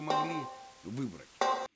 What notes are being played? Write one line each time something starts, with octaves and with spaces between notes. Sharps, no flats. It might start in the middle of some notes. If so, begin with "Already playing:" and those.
C4
C4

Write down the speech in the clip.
могли выбрать.